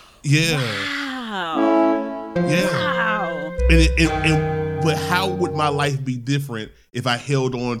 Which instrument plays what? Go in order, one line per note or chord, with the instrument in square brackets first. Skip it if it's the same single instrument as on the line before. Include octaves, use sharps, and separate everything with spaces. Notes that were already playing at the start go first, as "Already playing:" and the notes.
[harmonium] A3 C#4 E4
[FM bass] F3 [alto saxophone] C5
[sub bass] B1 [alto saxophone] B4
[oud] F#2 D#3 [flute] G5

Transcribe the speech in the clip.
Yeah, Wow. Yeah. Wow. and, it, and and but how would my life be different if I held on